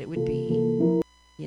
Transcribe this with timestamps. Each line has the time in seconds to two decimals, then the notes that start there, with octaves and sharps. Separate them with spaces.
0.16 C3 E3 A#3 F4 A4
0.48 C3 E3 A#3 F4 A4
0.79 F3 C4 E4 A#4